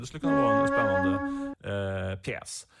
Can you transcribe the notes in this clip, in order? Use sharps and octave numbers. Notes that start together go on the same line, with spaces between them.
C#4